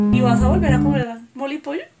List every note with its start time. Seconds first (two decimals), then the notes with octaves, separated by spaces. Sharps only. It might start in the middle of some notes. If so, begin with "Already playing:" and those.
Already playing: G#3
0.13 B2
0.41 D#2
0.69 D3